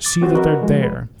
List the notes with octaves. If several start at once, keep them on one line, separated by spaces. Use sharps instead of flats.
D6 A6
F3 C4 F#4 C5
F#4 A#4 B4 D5 D#5
F3 G#3
B4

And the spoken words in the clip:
See that they're there.